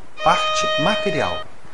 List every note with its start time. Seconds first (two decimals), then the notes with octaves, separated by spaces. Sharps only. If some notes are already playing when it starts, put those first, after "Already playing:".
0.18 D#5